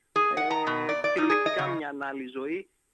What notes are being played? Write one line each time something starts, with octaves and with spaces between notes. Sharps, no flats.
G#4
F#5
A#5
B2
D5
D5
D#4
G#4
D#5
C#3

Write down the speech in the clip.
ε, κυριολεκτικά μια άλλη ζωή